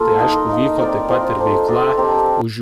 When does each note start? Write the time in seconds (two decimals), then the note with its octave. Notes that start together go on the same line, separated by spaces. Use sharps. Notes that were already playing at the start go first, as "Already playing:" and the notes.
Already playing: A#3 F4 A4
0.19 D#4 A#4 D#5
0.49 D#4 A#4 F5
0.78 C4 F4 A#4 D5
1.08 C4 F4 C5 D#5
1.38 D4 A4 C5
1.68 D4 F4 A4 D#5
1.97 C4 G4 A#4